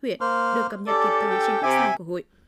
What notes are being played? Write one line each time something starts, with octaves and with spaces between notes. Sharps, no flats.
A#3 C5 F6
C#4 G4 A4 D5
G5
C3 G4 E5 G#5